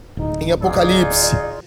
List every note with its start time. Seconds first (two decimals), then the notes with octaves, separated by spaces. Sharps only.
0.17 D1 G#2 D#4
0.62 D#4 F4 G#4 D5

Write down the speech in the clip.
em Apocalipse.